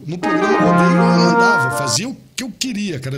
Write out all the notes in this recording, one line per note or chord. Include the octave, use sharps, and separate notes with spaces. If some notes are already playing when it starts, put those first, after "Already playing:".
D#4 G#4
G#3 G4
D#4
F3 F4
G#4
A#3
A#3
A#4
F4
D4